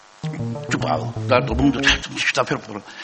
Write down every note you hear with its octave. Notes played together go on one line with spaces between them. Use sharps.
D#3
A#2
D3
B2
B2
A#2
A2
C#3
C#2
A#3
C#3
G#1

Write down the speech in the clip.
chupado, todo el mundo está enfermo.